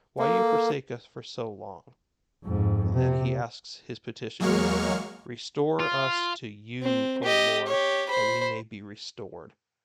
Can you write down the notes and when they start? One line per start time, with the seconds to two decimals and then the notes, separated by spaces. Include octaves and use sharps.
0.19 A#3 A4
2.44 F2 G#2
2.93 C3
4.40 E2 F#3 G#3 A#3 C#6 F6
5.80 F4
6.83 C4
7.23 G4 D#5
7.67 G4 C#5
8.09 C5 B5